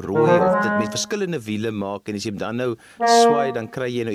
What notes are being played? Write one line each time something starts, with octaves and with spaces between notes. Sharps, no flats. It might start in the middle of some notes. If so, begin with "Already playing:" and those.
D#3
F3
F#3
G#3
A#3